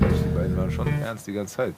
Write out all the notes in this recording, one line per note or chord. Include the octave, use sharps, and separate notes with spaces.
E1 D#2 D3 G3
D3